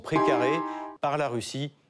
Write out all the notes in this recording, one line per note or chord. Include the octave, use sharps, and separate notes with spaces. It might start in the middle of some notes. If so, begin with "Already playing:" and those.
D#4 E4 G4 G#5 C6